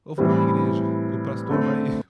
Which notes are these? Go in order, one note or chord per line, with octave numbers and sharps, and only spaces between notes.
A2 E3 G3 C4
D3 A3 C4